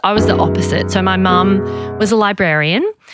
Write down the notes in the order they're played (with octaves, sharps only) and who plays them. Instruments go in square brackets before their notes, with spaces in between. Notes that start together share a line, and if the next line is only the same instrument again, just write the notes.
[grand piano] F#2 [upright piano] D#3 G#3 B3
[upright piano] B2 G#3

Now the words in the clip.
I was the opposite. So my mum was a librarian